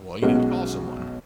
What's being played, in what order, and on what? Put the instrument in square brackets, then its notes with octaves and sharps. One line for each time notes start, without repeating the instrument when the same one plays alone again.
[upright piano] B1 B2 G#3 C#4 F#4